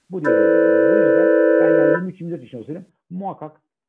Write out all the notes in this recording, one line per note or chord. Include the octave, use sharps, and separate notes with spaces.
E4 A4 B4 C5 D5